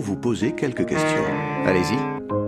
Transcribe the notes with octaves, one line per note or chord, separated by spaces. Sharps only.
D#3
D3